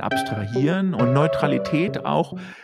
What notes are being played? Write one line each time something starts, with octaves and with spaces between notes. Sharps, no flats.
C#3 E5 G5
G3
C#3 C#5 E5
C#5 E5
G3 B4 D5
C#5 E5
C#3
F#3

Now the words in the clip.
abstrahieren und Neutralität auch